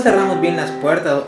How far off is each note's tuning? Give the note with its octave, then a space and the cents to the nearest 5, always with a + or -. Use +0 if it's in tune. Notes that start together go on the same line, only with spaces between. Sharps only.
C4 +0 G4 -10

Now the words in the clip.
cerramos bien las puertas